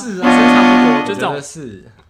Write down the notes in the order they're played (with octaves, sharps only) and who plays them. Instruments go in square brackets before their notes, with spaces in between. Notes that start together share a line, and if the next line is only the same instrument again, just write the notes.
[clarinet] B3 [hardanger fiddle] D4 D#5 [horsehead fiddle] F4 C#5